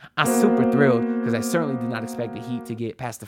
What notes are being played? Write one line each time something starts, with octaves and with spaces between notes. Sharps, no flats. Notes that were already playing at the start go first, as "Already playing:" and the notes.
A#3 B3 F#4 C5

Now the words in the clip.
I'm super thrilled because I certainly did not expect the Heat to get past the